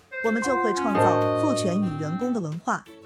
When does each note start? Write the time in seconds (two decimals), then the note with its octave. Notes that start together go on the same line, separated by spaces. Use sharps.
0.12 C5
0.42 F4 F#5 C6
0.75 C#4
0.95 A2 D4 F#4 A#4 C5 D#5 A5
1.82 C4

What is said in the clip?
我们就会创造赋权与员工的文化。